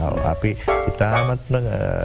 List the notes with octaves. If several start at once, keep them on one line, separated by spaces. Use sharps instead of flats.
C#5
G4 A4 D5 E5 F5 C#6
C#5 D#5 F#5 G#5 C#6 D6